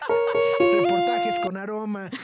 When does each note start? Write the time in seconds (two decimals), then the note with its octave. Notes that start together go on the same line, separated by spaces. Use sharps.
0.09 A#4 C#5
0.34 A#4 C#5
0.60 F4 C#5
0.85 F5